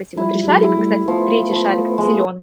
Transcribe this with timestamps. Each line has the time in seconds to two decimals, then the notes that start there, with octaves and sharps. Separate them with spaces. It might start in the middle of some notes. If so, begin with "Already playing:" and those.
0.17 F3 G3 E4
0.47 F#3 G#3
0.63 E4
0.77 G3 A3
1.08 F3 A3 B3
1.52 F3
1.98 G#3